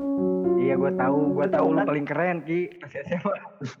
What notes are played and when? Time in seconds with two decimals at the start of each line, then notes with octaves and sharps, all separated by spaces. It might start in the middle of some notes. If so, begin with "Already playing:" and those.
Already playing: C#4
0.17 F#3
0.44 F4
0.72 F#3
0.98 C#4
1.26 F#3
1.53 C#4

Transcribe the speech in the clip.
Iya gue tahu, gue tahu tahu lu kan? paling keren ki SMA.